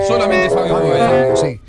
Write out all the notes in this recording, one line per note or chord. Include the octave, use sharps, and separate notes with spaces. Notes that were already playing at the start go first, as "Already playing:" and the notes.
Already playing: G3
E3
C#3 F#3 F#4
E2
E2
F3
A#3
C3 B3
E2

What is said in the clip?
sí. Solamente Fabio Fabio, Poveda. Fabio, sí.